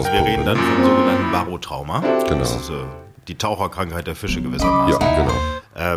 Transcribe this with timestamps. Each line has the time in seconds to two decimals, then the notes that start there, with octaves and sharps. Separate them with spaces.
0.05 A#4 G5
0.55 F#2 A#2
0.75 C4
1.21 E4
2.02 C4 D4 E4 F#4 G4 A4
4.28 F#3 B3
4.59 F#3 C#4 D#5 B5 D6
5.01 D#2 D#4 E4 F#5
5.29 C5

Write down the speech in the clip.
also Wir reden ne? dann vom sogenannten Barotrauma. Genau. Das ist, äh, die Taucherkrankheit der Fische gewissermaßen. Ja, genau. Äh,